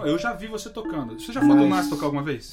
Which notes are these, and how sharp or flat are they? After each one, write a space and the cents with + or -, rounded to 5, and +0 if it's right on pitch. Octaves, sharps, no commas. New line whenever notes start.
D5 +10
E4 -25
D4 -5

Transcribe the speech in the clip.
Não, eu já vi você tocando. Você já foi Mas- do NAS tocar alguma vez?